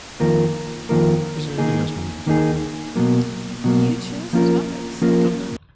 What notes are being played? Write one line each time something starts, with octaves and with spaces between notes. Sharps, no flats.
F2 D#3 A#3 F4 A#4
F2 D#3 A#3 F4 A#4
D#3 A#3 D#4 G#4
D#3 A#3 D#4 G#4
B2 F#3 A#3
B2 F#3 A#3
F3 A#3 C#4 F4 A#4
F3 A#3 C#4 F4 A#4